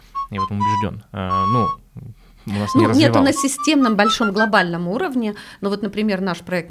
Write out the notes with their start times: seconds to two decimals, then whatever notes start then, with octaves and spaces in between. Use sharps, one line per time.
0.15 C#6
0.38 C6
0.60 B5
1.30 C#6
2.67 C6
3.36 C#6
3.58 D6
3.81 D#6
4.04 E6
4.22 F6
4.38 G6
4.56 G#6